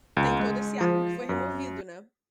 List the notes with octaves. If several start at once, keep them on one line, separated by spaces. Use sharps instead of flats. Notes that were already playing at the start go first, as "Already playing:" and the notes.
C#2
G#3
F3
F#2